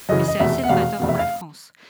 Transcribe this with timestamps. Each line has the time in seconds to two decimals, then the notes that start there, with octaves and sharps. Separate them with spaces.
0.09 F#2 C#3 E3 D#5
0.28 D#5
0.40 F1 E2 B2 E5
0.64 F#5
0.69 F1 E2 B2 F5
1.00 F1 E2 B2
1.09 E5
1.19 F5